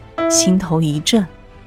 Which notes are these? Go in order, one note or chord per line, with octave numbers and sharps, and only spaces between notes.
E4